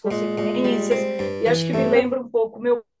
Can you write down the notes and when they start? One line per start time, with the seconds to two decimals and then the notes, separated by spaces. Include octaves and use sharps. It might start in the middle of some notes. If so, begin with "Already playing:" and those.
0.05 G3
0.11 A#2 G#3
0.38 A#2
0.65 G3
0.91 C4
1.19 G2
1.46 E3
1.73 G2 A3
1.94 C4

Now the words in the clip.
consequências. E acho que me lembra um pouco meu